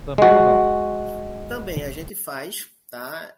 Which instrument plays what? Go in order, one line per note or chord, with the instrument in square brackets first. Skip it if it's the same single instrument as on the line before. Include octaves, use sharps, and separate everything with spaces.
[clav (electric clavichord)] G#3 F#4